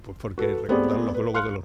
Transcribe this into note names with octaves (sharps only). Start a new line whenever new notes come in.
F#4 A4 B4
A3 B3 C4 G4 G#4 D5
B4
F5 C6 F6 F#6 C#7